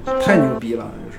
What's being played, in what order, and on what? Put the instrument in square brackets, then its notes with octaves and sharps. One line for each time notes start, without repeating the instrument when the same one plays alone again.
[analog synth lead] C4
A3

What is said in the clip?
太牛逼了，